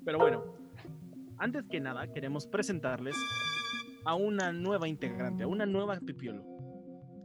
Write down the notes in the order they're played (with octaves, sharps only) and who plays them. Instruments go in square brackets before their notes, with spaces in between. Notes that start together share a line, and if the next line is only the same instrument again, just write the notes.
[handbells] G#4 A#4 B4 F5 A#5
[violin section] D6 G#6
[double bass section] F#3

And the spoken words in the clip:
Pero bueno, antes que nada, queremos presentarles a una nueva integrante, a una nueva Pipiolo.